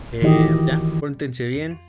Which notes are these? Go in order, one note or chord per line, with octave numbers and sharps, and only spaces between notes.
D#3 E3 D#4 F#4 G4 D#5